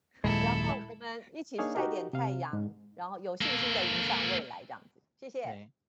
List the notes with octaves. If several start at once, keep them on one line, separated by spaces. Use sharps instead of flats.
D#1 F#2 A#2 G#3 E4 A4
A#3 D4 D#4 G#4 C#5 F5
D#4 F#4 G4 A#4
C3 F5
G#2
A#3 A4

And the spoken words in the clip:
然后我们一起晒点太阳，然后有信心的迎向未来，这样子，谢谢。